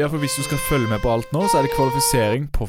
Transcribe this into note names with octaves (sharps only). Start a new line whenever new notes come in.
C5
A#4
A#4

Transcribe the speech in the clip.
Ja, for hvis du skal følge med på alt nå, så er det kvalifisering på